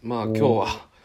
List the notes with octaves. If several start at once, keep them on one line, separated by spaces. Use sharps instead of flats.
A2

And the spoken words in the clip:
まあ今日は